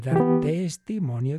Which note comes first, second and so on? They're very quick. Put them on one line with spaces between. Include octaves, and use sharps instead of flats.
E3 G4 B3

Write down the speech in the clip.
dar testimonio